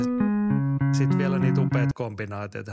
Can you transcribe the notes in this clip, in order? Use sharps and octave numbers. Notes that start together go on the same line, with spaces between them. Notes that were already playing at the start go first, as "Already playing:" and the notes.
Already playing: B3
G#3
C#3
C#3
F#3
C#3
C#3